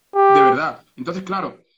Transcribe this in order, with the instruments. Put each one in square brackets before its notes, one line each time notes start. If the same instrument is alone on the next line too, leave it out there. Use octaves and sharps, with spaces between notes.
[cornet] G4